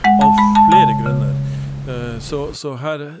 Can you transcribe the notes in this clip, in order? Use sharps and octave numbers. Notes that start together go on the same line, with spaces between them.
G#3 F#5
A5
G#3 B5
A5
C#3 A5
C#3